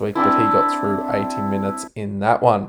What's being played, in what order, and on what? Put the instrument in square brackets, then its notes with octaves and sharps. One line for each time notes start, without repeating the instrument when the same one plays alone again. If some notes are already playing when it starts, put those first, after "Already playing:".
[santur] C4 D4 E4